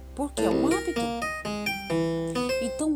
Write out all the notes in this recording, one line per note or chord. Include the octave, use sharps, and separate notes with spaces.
A2
C2
A#4
A#3
D#5
G#3
G5
E3
B3
C5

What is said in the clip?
porque é um hábito. Então,